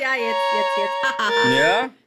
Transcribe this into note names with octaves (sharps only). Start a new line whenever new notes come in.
C#5 A#5
A#4 A6